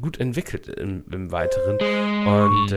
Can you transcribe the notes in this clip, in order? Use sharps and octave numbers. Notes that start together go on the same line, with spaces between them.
C5
G#3
C#6